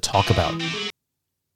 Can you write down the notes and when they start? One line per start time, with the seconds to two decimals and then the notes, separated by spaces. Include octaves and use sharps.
0.14 G#3 B4
0.27 F4 E5
0.46 E3
0.60 C4 G4
0.73 F#3 G#3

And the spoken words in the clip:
talk about.